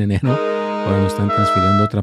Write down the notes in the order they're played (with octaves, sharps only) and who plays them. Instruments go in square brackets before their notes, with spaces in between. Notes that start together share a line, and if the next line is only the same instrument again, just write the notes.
[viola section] G#3 D#4 A#4
[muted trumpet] E5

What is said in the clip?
enero, ahora nos están transfiriendo a otra